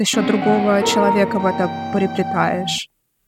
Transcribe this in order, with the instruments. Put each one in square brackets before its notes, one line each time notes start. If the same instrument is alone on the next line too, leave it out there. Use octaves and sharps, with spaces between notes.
[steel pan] C4 [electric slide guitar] D4 G#4
[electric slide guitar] E3 A#3 [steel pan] F#5
[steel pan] A4 A#4 [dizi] A#5
[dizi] G5